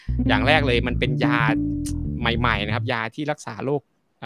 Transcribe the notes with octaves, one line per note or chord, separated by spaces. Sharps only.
B1
B3
A2 C4
A2
B1
A1
A1
D3
D3 D4
D3
D4
A1
E1
E1
D2
D2
E1
D2
A2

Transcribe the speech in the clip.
อย่างแรกเลยมันเป็นยาใหม่ๆนะครับยาที่รักษาโรค